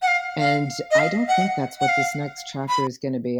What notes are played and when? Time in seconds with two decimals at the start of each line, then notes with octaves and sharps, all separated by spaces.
0.02 F#5
0.07 F5
0.38 F5
0.91 D#5
0.99 F5
1.28 F#5
1.80 F#5
1.88 F5
2.68 B5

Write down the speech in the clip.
And I don't think that's what this next chapter is going to be.